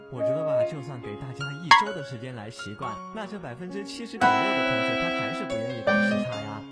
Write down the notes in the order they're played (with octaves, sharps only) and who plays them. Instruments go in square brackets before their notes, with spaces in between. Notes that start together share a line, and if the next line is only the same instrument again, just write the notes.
[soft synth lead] D#5
[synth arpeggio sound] A#5 B5 C#6 G#6 B6 C7
[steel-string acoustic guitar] C4 [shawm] E4 [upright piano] F#5 B5
[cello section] B2 G#3 [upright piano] D5 [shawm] G5